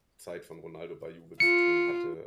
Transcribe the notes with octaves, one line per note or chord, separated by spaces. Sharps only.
F4 C#7